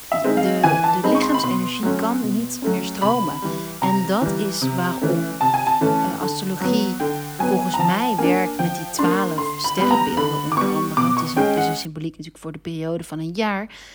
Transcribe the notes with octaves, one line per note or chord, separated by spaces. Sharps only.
E5
G#3 C4 D#4
F5
E3 G#5
A5
G#3 C4 D#4 B5
C#6
C6
B5
B2 C6
F#3 A3 C#4
B2
F#3 A3 C#4
C3 B5
E3 G3
C3 A#5
E3 G3
C3
E3 A3 C#4
C3 A5
G#5
A5
E3 A3 C#4
D3
F#3 B3
D3 G5
F#3 B3 G#5
A#5
F3 A5
A#3 D4 G#5
F3 G5
A#3 D4 C6
D3 C6
B5
G3 B3 B5
A#5
D3 B5
D6
G3 B3 C#6
B2 D6
C#6
G#3 C#4 G5
F#5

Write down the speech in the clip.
De, de lichaamsenergie kan niet meer stromen. En dat is waarom uh, astrologie volgens mij werkt met die twaalf sterrenbeelden onder andere. Het is, een, het is een symboliek natuurlijk voor de periode van een jaar.